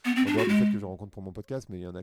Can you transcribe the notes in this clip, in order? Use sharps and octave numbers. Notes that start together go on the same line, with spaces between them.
B3
C4
D4
F#4
G#3